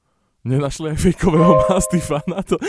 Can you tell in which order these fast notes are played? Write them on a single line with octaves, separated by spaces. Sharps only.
C6 D#5 C5